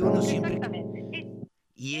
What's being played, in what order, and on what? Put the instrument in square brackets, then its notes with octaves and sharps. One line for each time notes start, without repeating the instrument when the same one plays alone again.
[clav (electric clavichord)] A2 C3 F#3 G#3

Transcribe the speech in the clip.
uno siempre... Y